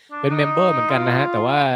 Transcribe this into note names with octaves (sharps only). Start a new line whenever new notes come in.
D4
D#4
F4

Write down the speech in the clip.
เป็น member เหมือนกันนะฮะ แต่ว่า